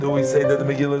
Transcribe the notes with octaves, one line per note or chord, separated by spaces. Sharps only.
D5
C3 C5
D5
E3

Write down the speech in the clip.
do we say that the Megillah